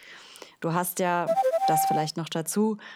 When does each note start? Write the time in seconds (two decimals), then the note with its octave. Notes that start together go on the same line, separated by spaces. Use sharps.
1.27 E5
1.36 G5
1.44 C5
1.52 E5
1.60 G5